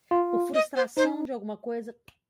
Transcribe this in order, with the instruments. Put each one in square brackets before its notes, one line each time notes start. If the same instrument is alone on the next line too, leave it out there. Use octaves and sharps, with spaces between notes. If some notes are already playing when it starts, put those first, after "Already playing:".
[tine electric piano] F4
[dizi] D#5
C5
[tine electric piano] D#4 [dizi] C5